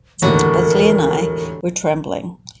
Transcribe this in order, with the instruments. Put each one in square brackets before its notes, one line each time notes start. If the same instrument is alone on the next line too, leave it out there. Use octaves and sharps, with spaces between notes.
[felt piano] E1 D#2 A2 [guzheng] D3 F#4 [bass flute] A#4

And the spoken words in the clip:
Both Lee and I were trembling.